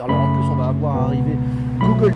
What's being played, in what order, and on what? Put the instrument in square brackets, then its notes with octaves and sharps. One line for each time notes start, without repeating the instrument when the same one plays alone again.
[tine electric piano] F#2 C#3 A3 C#4 B5
C#2 B2 B3
B1 B2 F#3 A3 B5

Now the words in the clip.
alors en plus, on va avoir arrivé Google